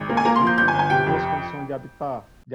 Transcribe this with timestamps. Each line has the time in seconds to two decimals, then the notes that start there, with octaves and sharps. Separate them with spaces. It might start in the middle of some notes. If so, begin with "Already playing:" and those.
Already playing: G#1
0.09 A#3
0.17 G#5
0.25 A#3 A#5
0.36 C6
0.41 F3
0.47 G6
0.58 G1 G6
0.68 G#5
0.74 G1
0.79 G#5
0.90 C3 G5
1.06 F2